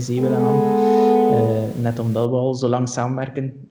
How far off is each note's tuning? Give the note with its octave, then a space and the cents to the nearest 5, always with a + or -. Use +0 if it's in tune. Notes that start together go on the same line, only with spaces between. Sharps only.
G#3 +0 B3 +0 A4 +0